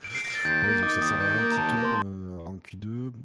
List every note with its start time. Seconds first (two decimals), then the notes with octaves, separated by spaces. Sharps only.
0.04 D7
0.15 C7
0.25 A#6
0.35 A6
0.45 D#2 G6
0.64 A#3 G6
0.83 D#4 D6
1.02 D#2 D#6
1.20 D#3 G6
1.38 A#3
1.52 A#5
1.57 D#2 A5
1.77 A#3
1.85 C6